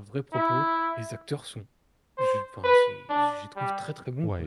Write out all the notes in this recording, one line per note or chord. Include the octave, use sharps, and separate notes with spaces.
E4
C5
B4
D4
G3